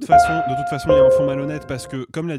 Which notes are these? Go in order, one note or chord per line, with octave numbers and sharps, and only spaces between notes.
F5
C5